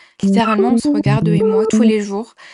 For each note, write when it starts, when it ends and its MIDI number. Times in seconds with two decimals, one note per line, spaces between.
0.23 0.39 55
0.45 0.54 88
0.58 0.69 67
0.70 0.79 58
0.85 1.01 62
1.06 1.17 49
1.22 1.38 52
1.40 1.69 69
1.73 1.90 57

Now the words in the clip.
littéralement, on se regarde, et moi, tous les jours.